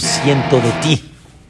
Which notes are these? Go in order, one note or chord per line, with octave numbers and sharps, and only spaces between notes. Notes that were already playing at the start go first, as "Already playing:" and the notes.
E2 A#3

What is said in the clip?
siento de ti.